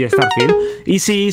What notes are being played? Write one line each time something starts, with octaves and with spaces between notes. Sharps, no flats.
G4
F#5
A#5
A#4
G#4